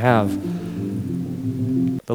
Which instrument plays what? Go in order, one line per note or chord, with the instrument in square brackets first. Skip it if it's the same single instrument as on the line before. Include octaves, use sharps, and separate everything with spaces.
[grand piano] G2
D4
F3
A3
G2
C3
F3
C4
C3
C3
F3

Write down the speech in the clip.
have the